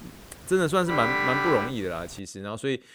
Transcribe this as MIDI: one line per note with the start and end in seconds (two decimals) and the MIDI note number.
0.88 1.68 50
0.88 1.68 55
0.88 1.68 83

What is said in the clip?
真的算是蛮蛮不容易的啦。其实，然后所以